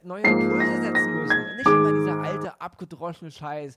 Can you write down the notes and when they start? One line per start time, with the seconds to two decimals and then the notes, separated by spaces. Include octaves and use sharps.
0.24 G#2 F3 A#3 C7
0.60 A#6
0.95 A#6
1.30 G#6
1.65 G#2 D#3 G#3 D6